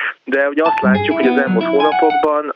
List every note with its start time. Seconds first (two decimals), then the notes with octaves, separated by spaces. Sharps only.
0.66 A5
0.83 G2
0.95 G#4
1.11 E4
1.23 B3
1.47 F#3
1.61 E4
1.80 G#5
1.92 F#5
2.10 F#5